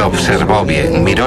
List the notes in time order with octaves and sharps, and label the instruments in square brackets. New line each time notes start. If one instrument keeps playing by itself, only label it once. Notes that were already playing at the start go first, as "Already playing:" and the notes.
Already playing: [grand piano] F#2
F3 F#4 G#4
G4
F#2
G4
F#2
C#5
C5
E3 B4
A#4 C5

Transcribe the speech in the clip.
observó bien, miró